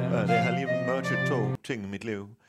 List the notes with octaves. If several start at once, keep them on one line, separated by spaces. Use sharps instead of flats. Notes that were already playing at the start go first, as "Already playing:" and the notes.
Already playing: C3 F3
F5
C3 F3 D#5
D5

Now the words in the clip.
Ja, det har lige merged to ting i mit liv,